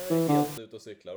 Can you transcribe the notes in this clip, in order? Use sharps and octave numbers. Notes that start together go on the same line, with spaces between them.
E3
D3